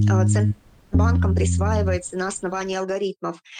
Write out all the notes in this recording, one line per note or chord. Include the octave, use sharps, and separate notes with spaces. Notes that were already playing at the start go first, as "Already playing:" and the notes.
Already playing: G#2
F2